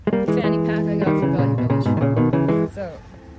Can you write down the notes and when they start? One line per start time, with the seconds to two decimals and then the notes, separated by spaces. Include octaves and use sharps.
0.07 G#3
0.13 G3 A#3
0.28 E3 G#3
0.44 E3 G#3
1.02 G#3
1.06 D#3 G3
1.22 C#3 E3
1.38 A#2 C#3
1.58 B2
1.70 A#2 C#3
1.86 G#2 B2
1.97 D#3
2.01 A#2 C#3
2.17 B2 D#3
2.33 C#3 E3
2.48 E3 G#3